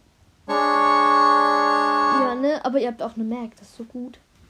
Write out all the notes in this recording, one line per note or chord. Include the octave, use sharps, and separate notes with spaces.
G#3 D4 C#5 C#6